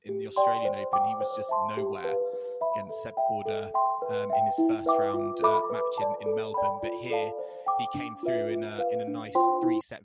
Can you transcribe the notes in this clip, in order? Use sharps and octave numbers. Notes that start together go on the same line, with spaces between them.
G4
D5 G5 C6
C5
G5 D6
C5
E5 A5 C6
G4
B4 F5
B4
E5 B5
A4
E5 G5
A4
E5 G5 C6
B4
E5 G5
E4
B4 E5 G5 D6
F4
A4 E5 B5 D6
B4
D5 A5
A4
D5 G5 B5
F4
A4 D5 F5 A5
C5
G5 D6
D4
F4 B4 E5
F4
B4 F5
D4
F4 C5 G5 C6
E4